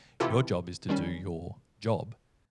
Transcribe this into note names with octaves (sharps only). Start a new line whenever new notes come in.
C3 E3 E4 F4 G4 A4
D#3 G3 C#4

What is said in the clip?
Your job is to do your job